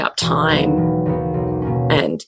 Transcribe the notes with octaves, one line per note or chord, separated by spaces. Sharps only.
E1
D#2 D#3 F#3 B3
E1
D#2 D#3 F#3 B3
B1
B2 A#3 C#4